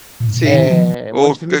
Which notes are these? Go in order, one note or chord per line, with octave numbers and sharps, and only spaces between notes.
A#2
G#2
A#2
C3
D#3
F3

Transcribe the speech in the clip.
Sim. é, um o de.